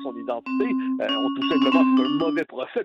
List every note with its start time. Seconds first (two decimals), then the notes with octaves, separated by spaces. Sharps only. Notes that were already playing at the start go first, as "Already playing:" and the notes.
Already playing: C#4
0.46 C4
1.09 C#4
1.42 C#4
1.52 C4
1.62 C#4
1.72 C4
1.97 D4
2.05 C#4
2.20 D4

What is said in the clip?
son identité, euh, ont tout simplement, c'est un mauvais procès.